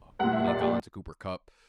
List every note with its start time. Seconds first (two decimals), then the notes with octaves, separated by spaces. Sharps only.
0.19 A#2 G3 F#5
0.33 E5
0.47 D5
0.61 G4